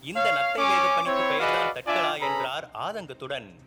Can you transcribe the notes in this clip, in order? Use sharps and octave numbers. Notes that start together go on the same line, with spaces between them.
C#5 F5
C#4 D6
C4 E4 C#5
F#4 G#4 B4 D5 D#5 F5
D4 F4 D5 E5 G#5 D6
C#4 G#4 A4 B4 A#5 B5